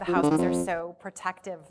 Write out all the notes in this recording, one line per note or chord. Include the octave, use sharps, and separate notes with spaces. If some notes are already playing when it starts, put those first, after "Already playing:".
F3
F#2
D3
D#3
F2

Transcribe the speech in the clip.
the house because they're so protective.